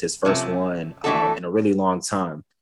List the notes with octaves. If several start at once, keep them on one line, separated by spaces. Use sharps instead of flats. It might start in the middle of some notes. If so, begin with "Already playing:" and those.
C3 F3 A3 C#4
E3 A3 D4 F#4 A4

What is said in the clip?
his first one um, in a really long time.